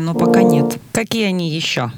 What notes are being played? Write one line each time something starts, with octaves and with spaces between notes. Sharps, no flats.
D3 F3 A#3